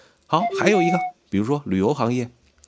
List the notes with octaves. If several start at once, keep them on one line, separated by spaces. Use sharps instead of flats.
F5
G4
F4
F#5